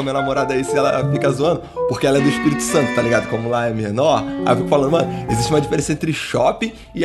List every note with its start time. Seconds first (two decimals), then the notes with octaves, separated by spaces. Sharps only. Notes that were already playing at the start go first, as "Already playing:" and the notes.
0.18 F5
0.36 A4
0.53 F4
0.68 A4
0.85 D5
1.02 C#3
1.15 F4
1.43 E3
1.76 B4
2.14 A#3 F#4
2.68 B3 D5
4.07 C#4
4.39 F3 F#4
4.87 B2 F3 G5
5.29 A#1 G#2 A#4 G#5